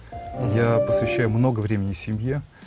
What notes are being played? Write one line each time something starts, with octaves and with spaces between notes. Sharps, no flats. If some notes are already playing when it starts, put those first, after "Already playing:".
F5
C3 G3 D4 D#5
D#5
D5
D5
G4
F4